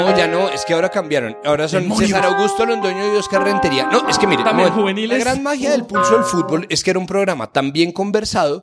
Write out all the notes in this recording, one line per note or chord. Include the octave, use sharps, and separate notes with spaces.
G#4 C5 D#5 F5 G#5
G4 B5
C6
C4 D4 G4 C5
D#4
G3 A3 B3 C5
G3 A#3 B3
B2 F#4 C#5 C6 D#6 F#6
F#3 G3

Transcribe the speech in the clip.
No, ya no, es que ahora cambiaron. Ahora son Demonios. César Augusto Londoño y Oscar Rentería. No, es que mire, También juveniles. la gran magia del pulso del fútbol es que era un programa tan bien conversado